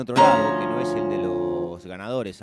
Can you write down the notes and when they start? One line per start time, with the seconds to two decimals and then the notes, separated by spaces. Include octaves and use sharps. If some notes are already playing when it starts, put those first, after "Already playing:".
0.16 D2 F3 C#4 A#5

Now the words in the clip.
otro lado, que no es el de los ganadores,